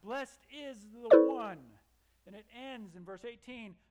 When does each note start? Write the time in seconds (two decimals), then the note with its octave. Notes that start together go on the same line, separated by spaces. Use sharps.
1.10 E4 A4 B4 C5 D5 C#6